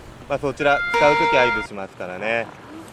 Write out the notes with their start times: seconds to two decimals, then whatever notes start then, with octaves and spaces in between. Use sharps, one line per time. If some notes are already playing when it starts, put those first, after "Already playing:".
0.61 F5
0.94 A#4